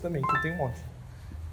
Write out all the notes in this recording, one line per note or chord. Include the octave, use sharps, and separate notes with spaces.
C6
E6
A6